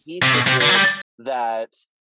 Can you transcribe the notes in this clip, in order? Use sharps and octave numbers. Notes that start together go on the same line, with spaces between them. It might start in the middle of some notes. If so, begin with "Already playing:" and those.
C3
B2
C3
D3
F#3
G3